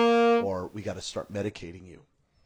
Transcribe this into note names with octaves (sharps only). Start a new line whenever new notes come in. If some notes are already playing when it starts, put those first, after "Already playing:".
Already playing: A#3